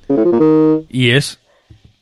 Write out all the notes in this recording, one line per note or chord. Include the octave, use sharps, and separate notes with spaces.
C#3
A2
F3
A#2
D#3